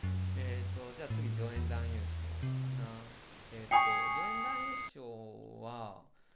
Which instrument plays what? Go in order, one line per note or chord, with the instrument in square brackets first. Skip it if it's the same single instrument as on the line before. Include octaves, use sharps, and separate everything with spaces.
[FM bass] F#2
A2
E2
C3
[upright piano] G5 G#5 C#6 [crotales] D#6 C7 C#7